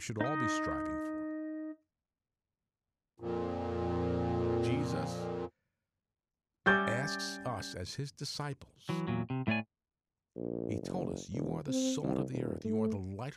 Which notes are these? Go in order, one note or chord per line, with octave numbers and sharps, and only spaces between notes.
D#4 D#5
F2 A#2
G3 C#4 E5 D6 G6 A6
E3 F#3
E2 A#2 F#3
C3
A2 A3 C#5 D5 G#5
A#1
F#1
E1
C4
C2
D#1
A3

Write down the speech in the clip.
should all be striving for. Jesus asks us as his disciples, he told us, You are the salt of the earth, you are the light